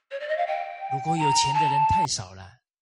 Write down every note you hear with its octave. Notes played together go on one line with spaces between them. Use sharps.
C#5
D5
D#5
F5
G5
A#5
A5